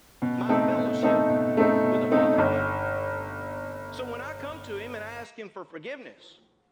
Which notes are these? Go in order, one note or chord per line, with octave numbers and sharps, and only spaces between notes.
B2
A3 C4 D#4 A4
B2
A3 C4 D#4 A4
B2
A3 C4 D#4 A4
B2
A3 C4 D#4 A4
G1